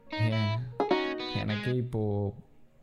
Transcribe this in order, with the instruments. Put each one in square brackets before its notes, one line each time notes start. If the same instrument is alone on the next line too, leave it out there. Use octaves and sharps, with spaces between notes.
[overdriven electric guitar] D#4
E4
[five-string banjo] G#4
[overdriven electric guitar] C#4 [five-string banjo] D#4 F#4
[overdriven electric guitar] B3
G#3